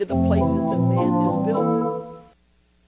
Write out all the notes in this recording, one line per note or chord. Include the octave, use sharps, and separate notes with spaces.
F2 C3 F3 A3 C4
E3 A3 C4 E4
A#2 F3 C4
A2 F3 A#3 D4 F4
E3 G3 C4
E3 A#3 E4 A4